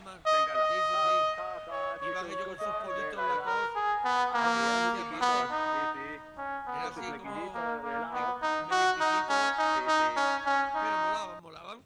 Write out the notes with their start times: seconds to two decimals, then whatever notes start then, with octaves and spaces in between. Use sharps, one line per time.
0.25 D#5
0.55 D#5
1.72 C#5
2.00 C#5
2.30 C#5
2.59 D#5
2.88 C#5
3.17 B4
3.46 A#4
3.75 G#4
4.04 B3
4.34 A#3
5.21 B3
5.51 D#4
6.38 C#4
6.67 B3
6.96 A#3
7.25 G#3
7.54 A#3
7.84 A#3
8.12 B3
8.42 D#4
8.71 F#4
9.00 D#4
9.29 C#4
9.58 D#4
9.87 D#4
10.16 C#4
10.46 C#4
10.75 D#4